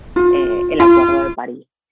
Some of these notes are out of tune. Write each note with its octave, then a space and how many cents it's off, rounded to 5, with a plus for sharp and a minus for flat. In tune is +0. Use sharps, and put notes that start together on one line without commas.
F4 +30
F4 -35